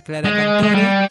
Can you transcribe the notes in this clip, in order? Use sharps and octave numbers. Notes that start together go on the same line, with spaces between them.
G#3
G#3
G3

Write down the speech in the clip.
Clara Cantore.